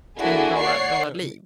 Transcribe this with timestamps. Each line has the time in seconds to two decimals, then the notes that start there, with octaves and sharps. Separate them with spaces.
0.17 A#3 D4 E4 F#4 G#4 A4
0.59 C#5 D5 F#5 C#6 C7